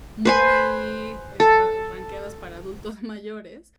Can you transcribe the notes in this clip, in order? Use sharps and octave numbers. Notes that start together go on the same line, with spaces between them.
B4 C5 G#5
A4